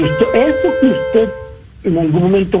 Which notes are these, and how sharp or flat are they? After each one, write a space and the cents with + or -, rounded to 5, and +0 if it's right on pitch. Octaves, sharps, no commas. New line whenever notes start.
A4 +20 C5 +0